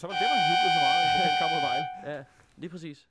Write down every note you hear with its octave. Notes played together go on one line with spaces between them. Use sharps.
F#5 G5